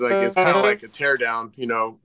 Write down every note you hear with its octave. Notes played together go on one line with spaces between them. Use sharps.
G3
F#3
F3
G3
G#3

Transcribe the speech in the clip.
like it's kind of like a teardown, you know.